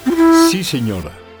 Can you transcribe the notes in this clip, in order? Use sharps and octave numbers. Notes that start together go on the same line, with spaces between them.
C4
F4
E4